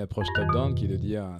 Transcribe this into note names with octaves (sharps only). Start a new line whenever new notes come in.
F2
G2
D#3
F2
B2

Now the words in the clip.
approche top-down qui est de dire